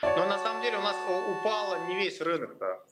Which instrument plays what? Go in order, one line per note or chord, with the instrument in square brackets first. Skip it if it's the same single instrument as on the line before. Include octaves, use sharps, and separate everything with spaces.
[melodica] F#4 A5 [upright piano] C#5 D5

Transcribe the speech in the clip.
Но на самом деле у нас упало не весь рынок-то.